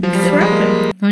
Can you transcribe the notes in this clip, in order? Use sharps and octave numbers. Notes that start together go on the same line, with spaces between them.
F3
G3
G3
G#3
A#3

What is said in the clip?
Begriff. Frapple. Noch